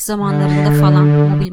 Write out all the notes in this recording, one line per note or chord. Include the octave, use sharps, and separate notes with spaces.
D3